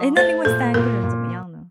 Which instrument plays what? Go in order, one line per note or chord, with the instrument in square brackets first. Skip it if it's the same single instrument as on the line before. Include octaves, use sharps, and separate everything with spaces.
[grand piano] A3 [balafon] C5
[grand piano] A#2 [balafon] A4
[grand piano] A#2 [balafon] A#4
[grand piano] A#2